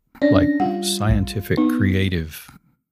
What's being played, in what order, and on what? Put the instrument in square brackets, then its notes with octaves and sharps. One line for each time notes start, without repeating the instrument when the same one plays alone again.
[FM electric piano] C#4 D4 A#6 [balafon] D5
[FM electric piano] G3 F4 [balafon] F#5
[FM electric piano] B3 [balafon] D#4